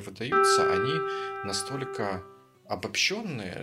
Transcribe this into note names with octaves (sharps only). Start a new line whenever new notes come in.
G4 E6 G6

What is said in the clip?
выдаются, они настолько обобщенные,